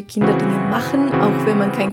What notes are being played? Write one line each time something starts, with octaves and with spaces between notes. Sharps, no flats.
C#3 E3 C4 F#4
C#3 E3 C4 F#4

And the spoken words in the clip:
Kinderdinge machen, auch wenn man kein